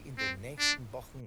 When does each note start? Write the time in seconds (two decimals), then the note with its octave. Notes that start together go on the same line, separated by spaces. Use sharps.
0.18 C4
0.59 D4